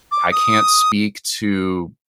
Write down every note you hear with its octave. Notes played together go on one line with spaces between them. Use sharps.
D6
D#6